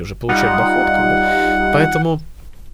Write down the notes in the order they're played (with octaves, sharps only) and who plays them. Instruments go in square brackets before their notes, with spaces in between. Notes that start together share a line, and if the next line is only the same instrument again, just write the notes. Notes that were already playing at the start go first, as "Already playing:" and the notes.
[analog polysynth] G3 D#4 F4 [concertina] F#5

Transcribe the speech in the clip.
уже получать доход, как бы. Поэтому